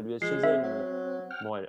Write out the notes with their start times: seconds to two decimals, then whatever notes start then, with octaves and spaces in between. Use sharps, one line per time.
0.22 F3 G#3 C7
0.43 C4 E5
0.63 F#3
1.31 F#5 G5 F6